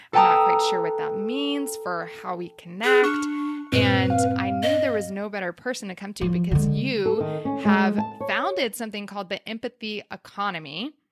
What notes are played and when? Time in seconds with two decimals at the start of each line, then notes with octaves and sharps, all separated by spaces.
0.13 A4 B4 G5 A5 A#5 D#6
2.84 G#4 F6 F#6
3.04 D4 C#6
3.72 G2 A#2 C4 B4
4.10 F5
4.63 D#5
6.21 F3
6.51 D3 G#3
7.06 A4
7.21 D#3
7.45 C#4
7.65 G#3
7.98 A5
8.20 C#5